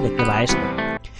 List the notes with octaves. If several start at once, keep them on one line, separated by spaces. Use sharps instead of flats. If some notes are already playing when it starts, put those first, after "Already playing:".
Already playing: D3 G3 C4 G4
B3
C2 C3 E3 G3 B3 C4
A3